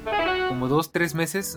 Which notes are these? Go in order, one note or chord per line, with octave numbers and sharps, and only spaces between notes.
A3
G#4
E4
F#4